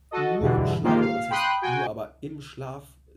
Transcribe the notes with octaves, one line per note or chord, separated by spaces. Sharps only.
F#4 A4 D#5
E2 G2 B2 D3 E3
D#3 F3 G#3 A#3 F4 G4
F5
G5 B5 C6 D#6 F#6
F#4 G5 G#5